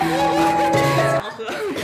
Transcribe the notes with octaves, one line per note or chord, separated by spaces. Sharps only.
E3 G5
G#5
E3 G#5
C#3 C#5
E5